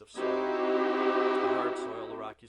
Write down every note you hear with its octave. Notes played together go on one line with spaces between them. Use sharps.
C4 D#4 E4 F#4 G4